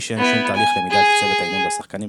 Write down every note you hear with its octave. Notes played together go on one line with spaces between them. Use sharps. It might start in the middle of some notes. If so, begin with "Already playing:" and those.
B3 E4
G#5
G#4 G#5